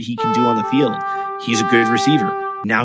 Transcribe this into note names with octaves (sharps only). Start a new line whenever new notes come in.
A4
G4
G4